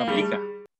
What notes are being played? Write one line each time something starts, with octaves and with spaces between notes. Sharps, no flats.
G3 G#4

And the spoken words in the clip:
No aplica.